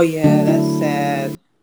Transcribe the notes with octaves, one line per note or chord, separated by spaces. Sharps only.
D3 F#3 A3 D4
E4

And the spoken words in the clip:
yeah. That's sad.